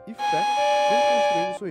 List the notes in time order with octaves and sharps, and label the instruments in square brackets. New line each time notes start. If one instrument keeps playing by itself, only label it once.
[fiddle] G#5
[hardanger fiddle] D5